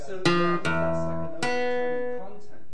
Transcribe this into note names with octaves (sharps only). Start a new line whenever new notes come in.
F3
E2
B3